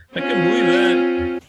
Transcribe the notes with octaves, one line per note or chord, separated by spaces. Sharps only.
C4 C#4 F4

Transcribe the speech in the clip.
I couldn't believe that.